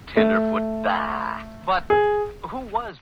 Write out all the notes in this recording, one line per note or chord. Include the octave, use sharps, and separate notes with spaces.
A3
G#4